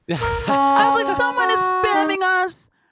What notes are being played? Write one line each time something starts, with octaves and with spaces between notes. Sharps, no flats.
A#4
C#4
C#4
F#4
D#4